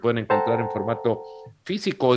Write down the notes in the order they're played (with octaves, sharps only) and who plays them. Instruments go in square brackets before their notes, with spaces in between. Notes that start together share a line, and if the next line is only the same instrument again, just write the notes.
[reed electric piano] A4 C5 F#5 G5 A5 A#5